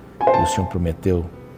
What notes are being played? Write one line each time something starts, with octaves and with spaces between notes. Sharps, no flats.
G#5
C5
A5